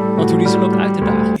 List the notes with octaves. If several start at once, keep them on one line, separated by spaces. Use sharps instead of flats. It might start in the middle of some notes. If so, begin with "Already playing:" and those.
Already playing: A2 G3 A4
A2 F#4
G3
G3
D2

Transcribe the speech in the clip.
Want hoe die ze loopt uit te dagen.